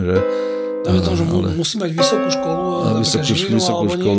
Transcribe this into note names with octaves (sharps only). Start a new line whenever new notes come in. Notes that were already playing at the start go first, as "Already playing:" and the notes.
G#3 C4 D#4 B4
C4 C#5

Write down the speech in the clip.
že Tam je to, že Ale- musí mať vysokú školu, a napríklad vysokú, Žilinu vysokú alebo školu,